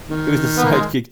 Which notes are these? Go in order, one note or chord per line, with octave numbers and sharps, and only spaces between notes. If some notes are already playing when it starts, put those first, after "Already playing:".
D#3
B3
A#3
G#3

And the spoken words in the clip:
think it's Who is the sidekick